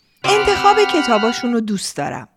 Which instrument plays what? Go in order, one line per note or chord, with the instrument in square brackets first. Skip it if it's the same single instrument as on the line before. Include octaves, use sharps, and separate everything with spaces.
[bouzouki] C4 G4 [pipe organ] F#5 B5 F6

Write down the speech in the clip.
انتخاب کتاباشون رو دوست دارم.